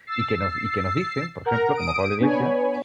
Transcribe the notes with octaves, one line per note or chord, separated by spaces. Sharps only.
E6 A6 C7
A#4 F#5 A#5
D#6 D7
B3 D4 C#5 G#5 B5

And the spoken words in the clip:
y que nos, y que nos dicen, por ejemplo, como Pablo Iglesias,